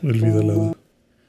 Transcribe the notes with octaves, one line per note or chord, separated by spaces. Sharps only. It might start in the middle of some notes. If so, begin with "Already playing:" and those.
E3
E3